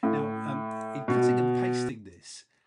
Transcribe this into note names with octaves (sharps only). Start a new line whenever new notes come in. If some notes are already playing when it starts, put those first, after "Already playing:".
A2
B2